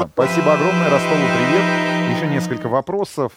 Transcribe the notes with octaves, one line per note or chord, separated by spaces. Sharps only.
F3 G4 B4 C5 E5
D#4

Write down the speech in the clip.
спасибо. Спасибо огромное. Ростову привет. Еще несколько вопросов